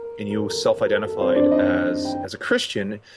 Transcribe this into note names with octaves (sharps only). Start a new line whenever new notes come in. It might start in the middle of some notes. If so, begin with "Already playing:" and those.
Already playing: A#4
A#4
A4
A#4
A#4
A4
A4
C4 C5
D4 D5
D#4 D#5
G5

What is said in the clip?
and you self-identified as as a Christian,